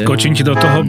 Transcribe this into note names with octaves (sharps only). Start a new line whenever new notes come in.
A2
C4 E4 G#4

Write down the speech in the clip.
Skočím ti do toho, hmm.